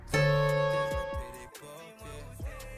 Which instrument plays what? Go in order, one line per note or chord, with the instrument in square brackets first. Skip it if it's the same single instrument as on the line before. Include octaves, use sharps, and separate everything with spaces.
[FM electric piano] D3 C5 D#6 [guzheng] A4 [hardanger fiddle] C#5